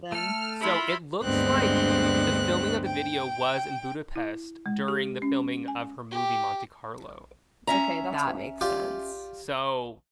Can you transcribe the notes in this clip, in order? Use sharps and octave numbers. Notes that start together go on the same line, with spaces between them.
A3 A4 F6
E4 F4 B5
D2 G2 G#3 B3 C4 F#6
G5
E4
G#3
G4
C#4
G#5
G4
C#4 E5 A#5
F4 G4 D5